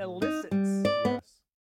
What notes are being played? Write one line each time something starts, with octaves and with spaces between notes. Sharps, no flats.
D#4
G3
D5
B3